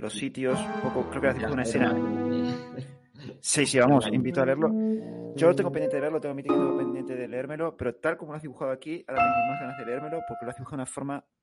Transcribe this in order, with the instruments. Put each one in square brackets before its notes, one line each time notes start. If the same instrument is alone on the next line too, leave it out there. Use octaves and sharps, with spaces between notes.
[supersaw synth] G#3 A3 G5
E2
[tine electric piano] G#2 E3 [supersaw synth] B3
[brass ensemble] F2
F3
A3
A#1
C#3
C5
[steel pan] C#4 D4 F4 G#4 D#6
[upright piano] F5 E6 E7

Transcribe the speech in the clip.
los sitios, un poco, creo que has dibujado una escena. Sí, sí, vamos, invito a leerlo. Yo lo tengo pendiente de leerlo, tengo que tengo pendiente de leérmelo, pero tal como lo has dibujado aquí, ahora tengo más ganas de leérmelo porque lo has dibujado de una forma,